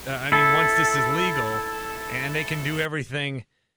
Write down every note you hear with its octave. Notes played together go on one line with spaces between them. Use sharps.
E4 A4